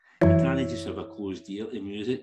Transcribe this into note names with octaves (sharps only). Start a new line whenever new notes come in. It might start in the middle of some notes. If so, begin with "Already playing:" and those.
F#2 E3 E4 C#5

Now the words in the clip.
you can't just have a closed ear to music.